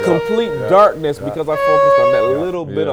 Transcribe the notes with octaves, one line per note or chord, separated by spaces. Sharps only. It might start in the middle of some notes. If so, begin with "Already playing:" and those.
Already playing: A#4
C#5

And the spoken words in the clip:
complete Yeah. darkness Yeah. because I focused on that Yeah. little bit Yeah.